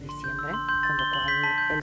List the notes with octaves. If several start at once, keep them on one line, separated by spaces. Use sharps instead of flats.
C6
G6
E6
C6
C6 G6
C6 A6
C6 G7
C6 F#7
G6 B6
A5 B6
G6